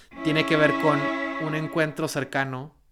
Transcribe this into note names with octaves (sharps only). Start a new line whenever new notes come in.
C#4 E4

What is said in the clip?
tiene que ver con un encuentro cercano